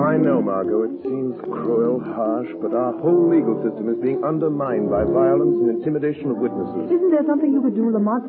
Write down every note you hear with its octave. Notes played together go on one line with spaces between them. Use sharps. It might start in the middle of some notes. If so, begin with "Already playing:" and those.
Already playing: D#3 G#3 C4
E4
F4
G4
D#2 D#3 G3 A#3 F#4
E4
D#4
E4
D#4
E4
F4
E4
D3 F#3 B3 D4 G4
F4
F4
F#4
G4
C#2 C#3 F3 G#3 C#4 F#4
F4
A#2 G3 B3 D4 G4
D#4